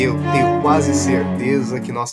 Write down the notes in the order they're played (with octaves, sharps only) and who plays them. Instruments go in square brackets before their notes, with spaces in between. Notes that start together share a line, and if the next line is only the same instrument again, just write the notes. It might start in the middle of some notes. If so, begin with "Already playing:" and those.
Already playing: [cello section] F#2 D3 F#3
F4
F#2 C#3 F#3 D4
C#4
A2 F#3 C#4